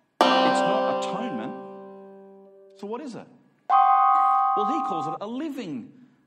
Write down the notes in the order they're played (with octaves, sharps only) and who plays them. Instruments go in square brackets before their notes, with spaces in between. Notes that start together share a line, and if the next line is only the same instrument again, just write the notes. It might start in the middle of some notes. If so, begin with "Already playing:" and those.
[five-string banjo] G3 C4
[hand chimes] F#5 G5 C6 C#6 D#6